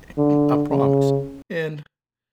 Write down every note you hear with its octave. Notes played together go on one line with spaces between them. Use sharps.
D3
C#3